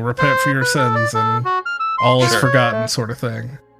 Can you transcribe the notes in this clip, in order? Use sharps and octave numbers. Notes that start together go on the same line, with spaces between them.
C5
B4
A4
D5
A4
F#4
F6
E6
C6
F4
C#5
A3